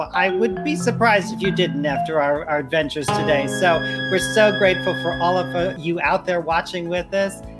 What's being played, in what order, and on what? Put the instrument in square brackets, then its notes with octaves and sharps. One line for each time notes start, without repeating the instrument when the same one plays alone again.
[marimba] G5
F#4
F3
C3
A3
E3
F5
[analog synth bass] C3 [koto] G#3 [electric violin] G#6